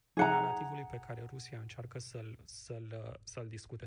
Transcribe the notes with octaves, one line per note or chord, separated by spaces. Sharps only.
G#4 F#5 A#5